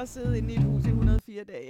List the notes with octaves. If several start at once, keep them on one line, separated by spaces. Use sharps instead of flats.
A#1
C#2
A#1
F#1